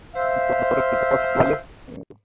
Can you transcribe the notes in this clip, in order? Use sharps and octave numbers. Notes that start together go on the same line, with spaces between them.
C5 E5 F5